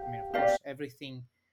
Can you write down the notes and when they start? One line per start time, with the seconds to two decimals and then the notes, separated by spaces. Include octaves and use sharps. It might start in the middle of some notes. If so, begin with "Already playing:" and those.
Already playing: G4 F5
0.34 G4 D5 F5